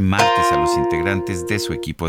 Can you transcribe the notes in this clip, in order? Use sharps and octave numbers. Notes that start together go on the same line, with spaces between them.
F4 A#4 C5